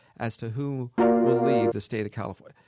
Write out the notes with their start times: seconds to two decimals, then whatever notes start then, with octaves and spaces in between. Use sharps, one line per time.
0.98 A#3 F4 F#4 A#4 D5 F5